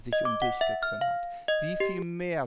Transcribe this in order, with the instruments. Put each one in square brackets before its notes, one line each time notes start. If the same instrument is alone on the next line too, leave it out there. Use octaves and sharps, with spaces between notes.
[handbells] D#5
D6
F#5
E5
F6
F5
D#5
G4